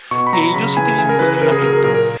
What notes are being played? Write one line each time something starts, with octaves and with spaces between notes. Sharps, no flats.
B2 C#6
B5
F#3 A#5
C#3 B5
E3 G#5
C#3 G#5
A#4
E3 B4
B4
C#3 A#4
G#4
F#3 A#4
A#4
A#2 A#4
A#4